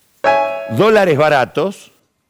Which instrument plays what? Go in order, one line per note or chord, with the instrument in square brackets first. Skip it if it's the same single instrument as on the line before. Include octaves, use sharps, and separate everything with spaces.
[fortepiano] C#5 E5 G#5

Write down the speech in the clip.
dólares baratos